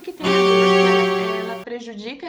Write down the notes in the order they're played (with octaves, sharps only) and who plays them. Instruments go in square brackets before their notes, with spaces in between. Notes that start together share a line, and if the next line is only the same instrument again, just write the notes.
[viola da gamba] F#3 G4 C#5